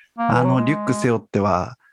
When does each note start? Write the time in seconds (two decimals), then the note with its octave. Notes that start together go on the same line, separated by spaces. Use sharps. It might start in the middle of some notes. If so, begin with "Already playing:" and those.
0.18 A#3
0.33 E3
0.45 F#3
0.56 G#3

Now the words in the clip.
あのリュック背負っては